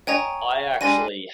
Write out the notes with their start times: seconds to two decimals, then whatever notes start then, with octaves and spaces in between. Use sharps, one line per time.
0.07 C#5 D#5 G5 G#5 A#5
0.81 G3 G#3 D4 G#5 A#6 D#7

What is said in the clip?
I actually